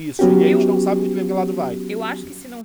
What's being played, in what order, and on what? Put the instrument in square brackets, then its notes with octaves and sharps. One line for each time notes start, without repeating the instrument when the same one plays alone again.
[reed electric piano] F#3 B3 C#4 F#4 G4